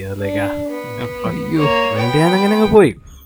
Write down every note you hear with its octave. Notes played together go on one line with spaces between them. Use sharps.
D4
B3
A#3 C#5
B3 G5